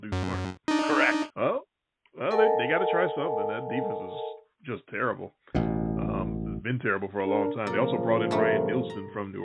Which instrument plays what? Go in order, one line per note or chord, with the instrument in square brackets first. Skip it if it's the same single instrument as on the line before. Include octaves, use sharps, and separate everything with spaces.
[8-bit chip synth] F#2
D4 D#4
[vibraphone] A4 A#4 D#5 F#5 G#5 A5
[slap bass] A1 B2
[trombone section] D4 A#4
[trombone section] A#2 C#3 F3 [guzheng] A#4 D5
[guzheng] G2 A3 A#4
A#5